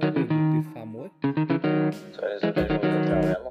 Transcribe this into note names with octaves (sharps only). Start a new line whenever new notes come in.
D#3 F#3
C#3 E3
D#3
C#3
D#3
C#3 E3
D#3 F#3
E3 G#3
D#3 F#3
D#3 F#3
D#3 F#3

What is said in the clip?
har vært borte i fem år. Så er det liksom Bermuda-triangelen,